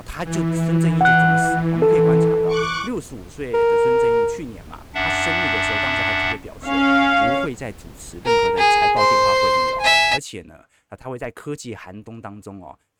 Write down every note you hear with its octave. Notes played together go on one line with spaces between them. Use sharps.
E3
F#5 F#6
A4
C#6 D6 F#6
A#4
F#2 D4 E5 F#5
C#4 F5
A#4
G#4
C5 C6
E5 G#5